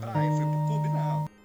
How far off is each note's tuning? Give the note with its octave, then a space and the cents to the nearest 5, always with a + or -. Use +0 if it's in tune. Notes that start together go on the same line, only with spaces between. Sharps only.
D#3 -35 D5 +15 A#5 +0